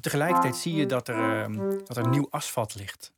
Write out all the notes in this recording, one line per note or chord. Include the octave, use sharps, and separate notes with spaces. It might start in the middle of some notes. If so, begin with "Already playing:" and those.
F3 C4 F4
G3
C4 E4
G3
C4 E4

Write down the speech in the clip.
Tegelijkertijd zie je dat er, uh, dat er nieuw asfalt ligt.